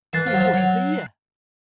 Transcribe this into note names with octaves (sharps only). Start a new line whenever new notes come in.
E3 F#6 A6 C7 E7
F3
F#3
F3
F#3